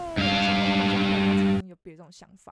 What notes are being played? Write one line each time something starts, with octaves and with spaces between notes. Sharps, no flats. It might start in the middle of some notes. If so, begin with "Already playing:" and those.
G2 F5